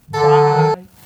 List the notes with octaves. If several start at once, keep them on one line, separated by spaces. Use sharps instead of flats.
D3 A4
D#3